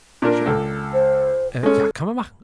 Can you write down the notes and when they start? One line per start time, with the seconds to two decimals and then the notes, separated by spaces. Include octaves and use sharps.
0.22 A#2 D4 A#4
0.46 C#2 A4
0.94 C5
1.63 G#3 C#4 A4